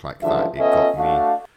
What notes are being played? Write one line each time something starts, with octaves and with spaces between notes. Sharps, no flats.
C#2 G2 D3 E3 F3 E5
B3 C#4 F4 A4 D#5 E5
A3 D4 F#4 F5